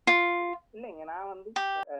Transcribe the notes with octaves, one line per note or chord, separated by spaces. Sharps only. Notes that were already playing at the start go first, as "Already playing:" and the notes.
F4
G4